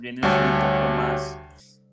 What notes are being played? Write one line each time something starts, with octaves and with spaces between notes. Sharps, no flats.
D2 G3 F#4 C#5 A5